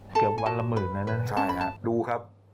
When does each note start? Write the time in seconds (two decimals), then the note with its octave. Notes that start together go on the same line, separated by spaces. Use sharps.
0.15 A4 A5
0.38 G#5
0.46 F#4 A5
0.76 B4 B5
1.07 B4
1.37 C#4 A5
1.49 B5
1.61 A5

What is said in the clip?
เกือบวันละหมื่นแล้วนะใช่ฮะดูครับ